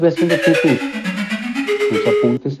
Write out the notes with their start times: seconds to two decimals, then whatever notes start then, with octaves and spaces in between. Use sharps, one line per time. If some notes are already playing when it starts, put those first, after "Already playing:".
0.17 E4
0.30 D5
0.42 C#5
0.54 B4
0.67 D4
0.80 C#4
0.93 A3
1.04 F#3
1.17 G#3
1.30 A3
1.42 B3
1.55 C#4
1.67 G#4
1.80 G#4
1.93 A4
2.05 G#4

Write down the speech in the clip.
ve haciendo tú tus, tus apuntes